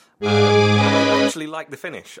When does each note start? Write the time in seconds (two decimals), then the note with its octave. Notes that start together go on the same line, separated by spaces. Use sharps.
0.20 G#2 G#4 G#5 D6
0.74 C#4 B4 D#5 B5